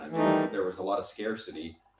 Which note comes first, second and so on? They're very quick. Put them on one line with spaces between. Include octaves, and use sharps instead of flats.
E3 A3 D#4 G3 D#3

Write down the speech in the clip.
I mean, there, there was a lot of scarcity